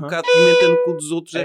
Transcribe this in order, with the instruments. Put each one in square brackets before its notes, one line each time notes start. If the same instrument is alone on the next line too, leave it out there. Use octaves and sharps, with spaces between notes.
[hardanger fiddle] B4